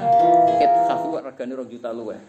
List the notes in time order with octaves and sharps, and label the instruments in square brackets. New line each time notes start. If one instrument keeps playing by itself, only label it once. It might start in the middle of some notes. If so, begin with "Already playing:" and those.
Already playing: [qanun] A#3 C#4
G4
E3 F4
A#3 G#4
A#4
E3